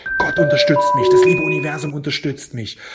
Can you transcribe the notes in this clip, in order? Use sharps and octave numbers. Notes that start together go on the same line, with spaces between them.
G6
D5
B5
F#4
D#7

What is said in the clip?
Gott unterstützt mich, das liebe Universum unterstützt mich.